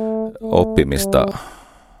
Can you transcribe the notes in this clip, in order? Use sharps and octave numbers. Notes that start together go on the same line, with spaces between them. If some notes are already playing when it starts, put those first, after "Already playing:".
Already playing: A3
A3
G3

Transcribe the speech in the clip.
oppimista